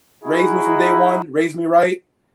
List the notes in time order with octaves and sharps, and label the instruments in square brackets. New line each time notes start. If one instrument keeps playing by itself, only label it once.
[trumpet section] D#4 E4 F#4 G#4